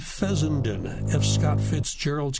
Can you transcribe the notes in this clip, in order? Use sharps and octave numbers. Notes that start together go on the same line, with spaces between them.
G1
G#1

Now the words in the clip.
Fessenden, F. Scott Fitzgerald's